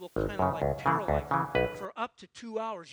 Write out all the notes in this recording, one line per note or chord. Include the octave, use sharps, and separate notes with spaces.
G#1
F#2 C#3
C#2
C#3 E3
D2
C#3 E3
B1 B4